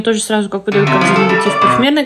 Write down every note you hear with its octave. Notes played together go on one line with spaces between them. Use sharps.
D3
C3
F3
A4
G3
D5
B2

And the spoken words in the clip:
тоже сразу как выдают как за негатив. Парфюмерная